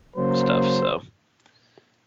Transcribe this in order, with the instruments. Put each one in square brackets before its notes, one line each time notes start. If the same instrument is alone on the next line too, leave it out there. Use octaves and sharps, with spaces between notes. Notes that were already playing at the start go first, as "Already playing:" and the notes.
[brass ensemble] C#3 F#3 A#3 C5